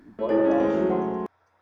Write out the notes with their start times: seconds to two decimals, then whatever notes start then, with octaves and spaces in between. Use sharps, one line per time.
0.19 A3
0.29 G#3 C4 E4 A4 C#5
0.45 A3 C#4
0.60 G#3 C4
0.74 F#3 A3
0.89 C5 F#5 C6